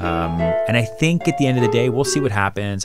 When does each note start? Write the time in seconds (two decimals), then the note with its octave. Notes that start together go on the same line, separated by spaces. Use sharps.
0.01 E4 A4 C#5
0.23 G#5
0.39 F4 A4 B4 E5
1.20 C#5 F5
1.58 G#4 A4 A5
2.05 F#4 G4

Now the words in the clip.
Um, and I think at the end of the day, we'll see what happens.